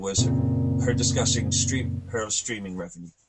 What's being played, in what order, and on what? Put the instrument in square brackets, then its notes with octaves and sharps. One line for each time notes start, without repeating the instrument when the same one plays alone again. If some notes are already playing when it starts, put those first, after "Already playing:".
[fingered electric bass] F#2 A#2 C#3 C4